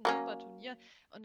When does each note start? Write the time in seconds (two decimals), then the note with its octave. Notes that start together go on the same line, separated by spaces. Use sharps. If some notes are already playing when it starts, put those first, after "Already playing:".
0.05 F#3 A#3 C#4